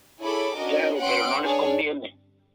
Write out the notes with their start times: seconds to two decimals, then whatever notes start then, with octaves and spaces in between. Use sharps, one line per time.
0.20 E4 G#4 A4 C#5 B5 D6
0.57 C#4 D4 F#4 A#4 D#5
0.97 C#4 B4 F#5 G5 C6 D7
1.44 D4 G#4 C#5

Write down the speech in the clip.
Claro, pero no les conviene.